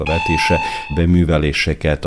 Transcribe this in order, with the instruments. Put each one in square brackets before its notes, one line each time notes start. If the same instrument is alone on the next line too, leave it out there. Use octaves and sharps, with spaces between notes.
[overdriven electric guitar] G#5 A5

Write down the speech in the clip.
a vetése. Beműveléseket,